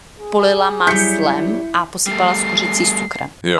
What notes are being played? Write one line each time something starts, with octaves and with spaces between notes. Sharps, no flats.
G#4
F#3 G3 E4 G6 B6 C#7
G3 A3 C7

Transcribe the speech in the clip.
polila máslem a posypala s kořicí s cukrem. Jo.